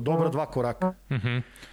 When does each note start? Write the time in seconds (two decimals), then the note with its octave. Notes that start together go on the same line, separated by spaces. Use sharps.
0.05 E3
0.81 F#3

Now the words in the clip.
Dobra dva koraka. Mm -hmm.